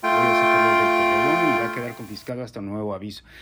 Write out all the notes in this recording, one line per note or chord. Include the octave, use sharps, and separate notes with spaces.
A3 F4 G5